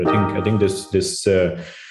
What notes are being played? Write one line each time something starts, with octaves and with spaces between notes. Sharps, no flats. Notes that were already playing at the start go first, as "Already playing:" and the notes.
D#4 G4 A#4 D#5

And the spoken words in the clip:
I think I think this this uh,